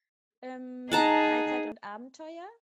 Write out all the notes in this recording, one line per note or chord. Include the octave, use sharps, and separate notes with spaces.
D#4 G#4 F#5 A5 A#5